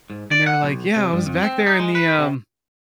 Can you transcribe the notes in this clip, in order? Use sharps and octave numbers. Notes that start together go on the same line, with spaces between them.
G#2
D5
F#5
B1
C3
G2
F2
C4
D#4
G#3
B4
C3